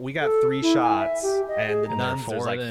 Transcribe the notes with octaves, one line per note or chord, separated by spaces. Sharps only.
A4
E4
G#5
E5
G4
D#5
G#4
A#5